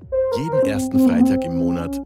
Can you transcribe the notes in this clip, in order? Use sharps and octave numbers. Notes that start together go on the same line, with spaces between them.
C5
A#4
A#4
C5
C#4
C4
C4
A#3
C4
C#4